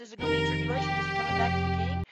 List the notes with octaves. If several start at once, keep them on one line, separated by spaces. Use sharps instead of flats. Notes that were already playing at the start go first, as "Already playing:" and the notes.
F1 F2 D#3 A#4
G4
F1 F2 C3 F3